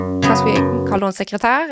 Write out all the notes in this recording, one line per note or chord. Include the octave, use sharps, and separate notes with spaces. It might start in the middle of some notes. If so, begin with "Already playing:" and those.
Already playing: F#2
C#3 F#3 B3
F#2